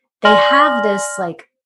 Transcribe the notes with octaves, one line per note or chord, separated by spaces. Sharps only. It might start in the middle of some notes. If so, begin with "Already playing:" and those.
D5 G#5 C6 F6 A#6 F#7